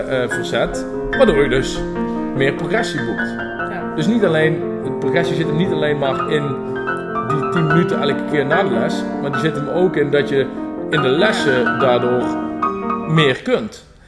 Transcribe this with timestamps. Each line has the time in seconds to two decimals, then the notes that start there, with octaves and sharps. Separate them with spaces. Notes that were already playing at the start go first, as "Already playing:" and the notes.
Already playing: G#3 C4
0.11 C#3
0.31 F3 F#6 G#6
0.52 G#3
0.73 C4
0.93 C#3
1.13 A#3 G6 A6
1.34 D#4
1.54 F3
1.75 F3
1.95 A#3
2.15 D#4
2.36 F3
2.58 F3
2.78 F3 G6 A6
2.98 A#3 G6 A6
3.18 A#2 F#6 G#6
3.39 A#2 F6 G6
3.59 F3 E6 F#6
3.81 A#3
4.01 A#2
4.20 A#2
4.41 F3
4.62 A3
4.83 C3
5.03 C3
5.23 F3
5.44 A3
5.65 C3
5.85 C3
6.05 F3 F6
6.13 E6
6.19 D#6 F6
6.26 A3
6.47 C3
6.67 C3
6.76 G6
6.87 F3 E6 F#6
7.08 A3
7.15 D6
7.28 C3 D#6
7.42 E6
7.49 C3
7.56 F6
7.70 G3 E6 F#6
7.91 A#3
8.11 D4
8.31 D3
8.51 G3 F#6 G#6
8.73 A#3
8.93 D4
9.14 D3
9.33 A3 E6 F#6
9.54 C4
9.75 D#4
9.96 F3
10.15 A3
10.37 C4
10.57 D#4
10.78 F3
10.93 F#6
10.97 F#3 D#6 F6
11.18 A#3
11.39 D#4 G6
11.48 F#6
11.56 A#2 F6
11.66 E6 F#6
11.80 F#3 D#6 F6
12.01 A#3
12.21 D#4
12.42 A#2
12.62 G3 C#6 D#6
12.82 A#3
12.89 C#6 D#6
13.03 A#2
13.16 D6 E6